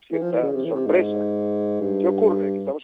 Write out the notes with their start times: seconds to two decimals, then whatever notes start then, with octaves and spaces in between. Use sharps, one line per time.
0.12 E3
0.22 F3
0.33 E3
0.43 C#3
0.54 C3
0.64 E3
0.74 C3
0.86 G#2
1.81 G2